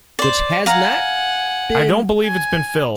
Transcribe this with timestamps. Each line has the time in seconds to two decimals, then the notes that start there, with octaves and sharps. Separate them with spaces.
0.19 C5 D5
0.66 F5 F#5 G#5 A#5
2.24 G#5